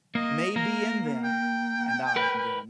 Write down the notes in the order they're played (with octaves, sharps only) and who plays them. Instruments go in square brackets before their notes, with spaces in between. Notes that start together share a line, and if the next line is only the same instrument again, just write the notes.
[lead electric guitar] A#3 [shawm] D#5
[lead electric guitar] A#3 [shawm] A#4
[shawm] G5
[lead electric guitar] A#4 B4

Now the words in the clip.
may be in them, and I in them.